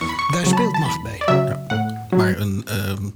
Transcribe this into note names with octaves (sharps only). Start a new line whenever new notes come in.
E2 C#6
B5
C#6
C#6
C#3 F#3
A5
B5
A5
E2 B5
D5
C#3 F#3 E5
A2 F#5
F#3